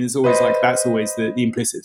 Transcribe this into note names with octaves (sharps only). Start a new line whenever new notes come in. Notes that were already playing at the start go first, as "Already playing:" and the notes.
B4 C5 D#5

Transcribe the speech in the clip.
there's always like that's always the, the implicit